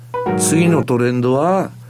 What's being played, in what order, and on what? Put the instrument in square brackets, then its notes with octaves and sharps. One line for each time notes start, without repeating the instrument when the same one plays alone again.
[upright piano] B4
[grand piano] G#2 D#3 F#3 [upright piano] F#4 A#4
[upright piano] F4 G#4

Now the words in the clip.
次のトレンドは、